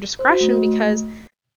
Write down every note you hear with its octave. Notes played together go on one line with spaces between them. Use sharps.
C5
F#4
A3
A3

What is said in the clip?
discretion because